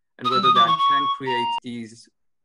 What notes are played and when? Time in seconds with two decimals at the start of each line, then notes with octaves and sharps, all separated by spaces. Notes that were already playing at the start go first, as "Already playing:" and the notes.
0.25 D#6
0.30 E6
0.43 D#6
0.55 D6
0.67 C#6
0.78 C#6
1.26 A#5